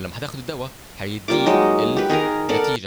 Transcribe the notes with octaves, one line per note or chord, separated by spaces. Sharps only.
G3 A#3 F4 D6
F#3 G#3 D#4
G4 B4
D#3 G#4 A#4 A#5
A4 A#4 D5 F#5